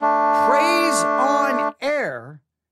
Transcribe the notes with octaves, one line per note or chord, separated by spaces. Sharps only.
A3 D4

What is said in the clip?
prays on air